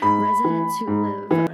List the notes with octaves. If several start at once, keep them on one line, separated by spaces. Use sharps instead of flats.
G#2 B5
E3
G#2
E3